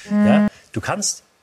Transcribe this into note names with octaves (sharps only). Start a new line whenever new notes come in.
G#3